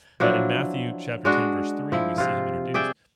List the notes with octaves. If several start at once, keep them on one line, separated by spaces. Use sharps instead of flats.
F3 F#3 D4 E4
G#3 D4 F#4
F3 E4
C3 F4
G#4 D5 E5 G5